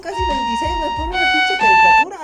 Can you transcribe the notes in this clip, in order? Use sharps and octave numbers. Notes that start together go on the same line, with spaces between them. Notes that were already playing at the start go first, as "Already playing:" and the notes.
A#5
F#5
A5